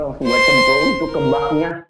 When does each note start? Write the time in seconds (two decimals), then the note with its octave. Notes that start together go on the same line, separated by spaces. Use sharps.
0.24 C5 C6
1.09 A#4